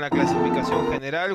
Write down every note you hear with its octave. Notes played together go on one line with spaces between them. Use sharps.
G1 F2 D3 F3 A#5
A5
G5
A4 A5
C6
A#4 A#5